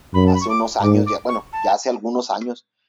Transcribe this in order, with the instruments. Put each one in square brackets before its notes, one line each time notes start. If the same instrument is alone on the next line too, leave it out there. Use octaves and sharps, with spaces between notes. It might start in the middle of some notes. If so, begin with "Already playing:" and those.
[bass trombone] F#2 [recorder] B5
[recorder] A5
B5
C#6
D6
[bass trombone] G#2 [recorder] D6
[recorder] D6
C#6
A5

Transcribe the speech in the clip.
hace unos años, ya, bueno, ya hace algunos años,